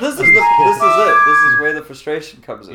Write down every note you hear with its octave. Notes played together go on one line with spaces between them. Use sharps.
C7
G#5 A#5
E5 D6
G#6